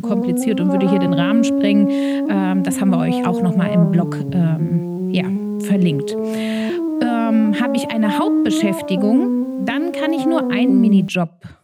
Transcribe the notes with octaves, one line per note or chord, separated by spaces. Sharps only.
A#3
B3
C4
D4
C#4
C4
C#4
D#4
D4
C#4
C4
B3
B3
A#3
A3
G3
G#3
G3
D3
C#3
D3
F3
F#3
G3
G#3
A3
F4
E4
D#4
D4
C#4
D4
C#4
D4
D4
D#4
D#4
E4
D4
C4
B3
C4
C#4
C#4
C4
B3
G3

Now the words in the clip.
kompliziert und würde hier den Rahmen sprengen. Ähm, das haben wir euch auch nochmal im Blog ähm, ja, verlinkt. Ähm, Habe ich eine Hauptbeschäftigung, dann kann ich nur einen Minijob